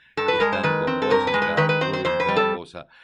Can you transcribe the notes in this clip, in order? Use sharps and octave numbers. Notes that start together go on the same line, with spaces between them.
G2 A4
B4
G#3 A#4
C5
D#3 B4
C4
A4
G2 A#4
B4
G#3
B4
D#3 B4
B4
C4 C5
C5
F2 C5
B4
G3
A4